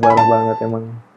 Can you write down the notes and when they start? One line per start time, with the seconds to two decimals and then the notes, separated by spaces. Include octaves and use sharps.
0.03 G#5
0.10 B5
0.17 A5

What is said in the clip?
Parah banget emang.